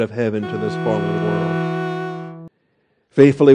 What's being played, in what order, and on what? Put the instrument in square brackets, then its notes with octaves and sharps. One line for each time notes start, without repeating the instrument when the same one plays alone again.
[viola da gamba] E3 [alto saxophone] F#4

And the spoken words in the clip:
of heaven to this fallen world faithfully